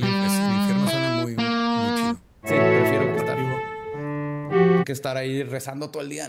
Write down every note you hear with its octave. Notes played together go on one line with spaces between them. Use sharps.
G3
E4
A#3
A2 E3 F#4 A4 C#5 E5
A4
D3
F3 F#4 G4